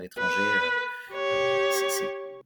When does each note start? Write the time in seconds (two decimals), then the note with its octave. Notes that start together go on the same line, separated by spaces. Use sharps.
0.18 B4
1.13 G4 C#5